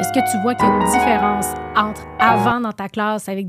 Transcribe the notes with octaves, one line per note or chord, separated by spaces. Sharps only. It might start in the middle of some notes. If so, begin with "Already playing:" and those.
Already playing: G#2 F5 F#5
F#5
D#2 D#3 G#3 B3 B5
A#5
F#5
G#5
F#5
F#5
A#2 F#3 A#3 G#5